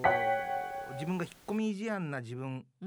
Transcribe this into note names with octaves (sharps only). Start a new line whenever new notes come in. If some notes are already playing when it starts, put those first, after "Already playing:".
C#5 F#5 G5 B6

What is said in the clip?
自分が引っ込み思案な自分